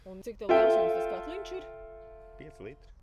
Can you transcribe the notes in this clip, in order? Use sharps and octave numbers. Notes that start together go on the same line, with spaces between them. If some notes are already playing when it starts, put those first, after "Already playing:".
F4 A4 E5 G5